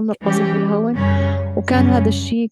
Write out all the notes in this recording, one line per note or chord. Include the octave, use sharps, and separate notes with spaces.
E3 G3 C#4 G4
F#2 C#3 G3 C#4
F#2 C#3 G3 C#4